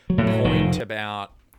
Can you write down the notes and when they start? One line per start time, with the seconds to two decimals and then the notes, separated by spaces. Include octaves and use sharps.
0.10 F#3
0.18 A2
0.27 F#3
0.45 F1 D#3